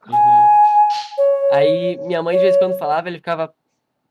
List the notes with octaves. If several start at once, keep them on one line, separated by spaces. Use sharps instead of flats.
G#5
C#5
C#5